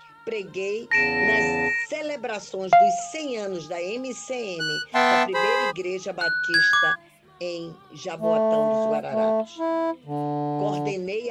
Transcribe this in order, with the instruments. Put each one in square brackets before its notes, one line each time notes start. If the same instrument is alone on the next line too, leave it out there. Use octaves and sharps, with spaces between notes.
[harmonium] E2 C#3 A5 [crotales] A#6 D7 E7
[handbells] F5
[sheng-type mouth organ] F#6
B3 E5 F#5 G5 A5 C6
G#4 C5 B5
[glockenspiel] F#6
G#6
D6
[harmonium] A3
A3
E4
D3